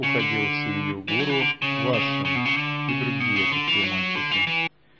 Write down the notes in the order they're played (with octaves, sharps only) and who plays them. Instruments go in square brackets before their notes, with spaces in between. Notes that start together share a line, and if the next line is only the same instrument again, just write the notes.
[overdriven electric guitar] C#3
D3
E3
F#3
E3
D3
C#3
C#3
C#3
B2
C#3
D3
C#3
B2
C#3
D3
E3
F#3
D3
E3
E3